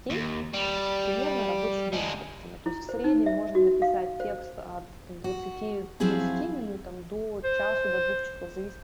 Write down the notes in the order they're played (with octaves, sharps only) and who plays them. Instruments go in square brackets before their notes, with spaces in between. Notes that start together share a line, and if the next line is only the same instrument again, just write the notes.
[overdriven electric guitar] D#2
G3
D3 G#3
[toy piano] E4
C5
D#4
E5
F#4
F5
C5
[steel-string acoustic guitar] F#4
F3 F#3 C4 E4 G#4 F5
[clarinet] C5